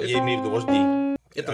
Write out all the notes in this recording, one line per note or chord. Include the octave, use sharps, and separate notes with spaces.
C4
C#4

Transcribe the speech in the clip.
Я это- имею в виду вождей. Это,